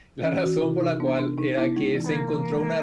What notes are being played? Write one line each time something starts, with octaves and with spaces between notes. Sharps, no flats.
E3 C#4
E3 F#4
C3 E4
C3 D#4
B3 D4
C3 D4
C3 D#4
B3 E4
G#3 D#4
E3
C3
E3
G#3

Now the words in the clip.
La razón por la cual era que se encontró una ah.